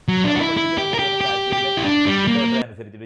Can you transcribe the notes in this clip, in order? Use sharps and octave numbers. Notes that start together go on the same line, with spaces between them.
F#3
D4
F#4
E4
E4
G4
A#4
G4
G4
G4
E4
D4
G3
A#3